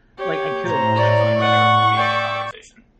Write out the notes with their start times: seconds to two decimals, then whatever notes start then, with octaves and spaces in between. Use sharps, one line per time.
0.18 G4 C#5
0.64 A2 C5 A#5
0.96 C#5 D5
1.39 F#5 C#6
1.96 D5 E5 G5